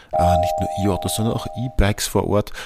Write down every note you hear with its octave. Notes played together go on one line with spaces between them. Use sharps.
D#5 F5 G5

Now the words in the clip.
äh, nicht nur E-Autos, sondern auch E-Bikes vor Ort.